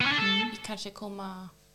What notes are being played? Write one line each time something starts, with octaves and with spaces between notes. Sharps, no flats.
B3
C#4
D4
A4